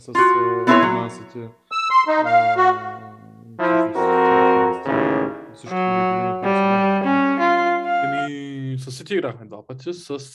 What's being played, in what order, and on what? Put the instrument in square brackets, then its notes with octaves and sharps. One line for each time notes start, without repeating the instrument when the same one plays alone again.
[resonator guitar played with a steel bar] F4 F#4
B3 C4 E4 G#4 B4 C#5
F#3
[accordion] E6
C6
D#4
F5
F#4
[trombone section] F3 E4
F2 C4 F#4 A#4
A1 D#2 C#3 E3
[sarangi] F#3
G3
C#4
F4
F5